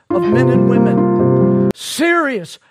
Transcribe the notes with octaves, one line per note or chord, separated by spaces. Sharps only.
F4
C3
G3
A#3
F4
C3
G3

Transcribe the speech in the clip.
of men and women, serious